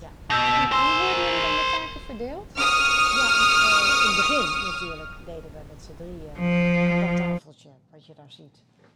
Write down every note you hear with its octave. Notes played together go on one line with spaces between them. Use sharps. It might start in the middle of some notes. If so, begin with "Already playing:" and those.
B2 E6 G6 A#6
A#4 C5 G#5 C6 E6
C#6 D#6 F6
F3